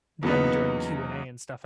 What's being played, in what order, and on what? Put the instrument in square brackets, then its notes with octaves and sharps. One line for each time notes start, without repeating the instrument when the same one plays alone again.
[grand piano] E2 C#3 F#3 A#3 D#4 [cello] B3